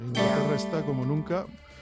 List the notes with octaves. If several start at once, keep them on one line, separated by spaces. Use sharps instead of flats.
G3 A3 G5